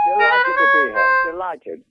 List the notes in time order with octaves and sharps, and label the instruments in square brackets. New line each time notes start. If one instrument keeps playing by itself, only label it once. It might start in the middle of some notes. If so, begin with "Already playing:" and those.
Already playing: [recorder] G#5
[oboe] A#4
B4
C5
C#5
C5